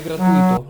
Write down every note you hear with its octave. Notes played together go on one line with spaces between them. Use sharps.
F#3